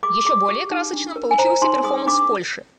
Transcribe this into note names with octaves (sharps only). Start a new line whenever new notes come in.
G#4 D6
G#4 D6
G4
D#4
D4
A#4
G#5
C5 A#5
D#4 C6
G#4 D#6
D4 D6